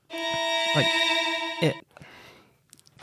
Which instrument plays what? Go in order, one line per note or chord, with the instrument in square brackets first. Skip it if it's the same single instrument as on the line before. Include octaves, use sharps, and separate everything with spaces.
[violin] E4 A#5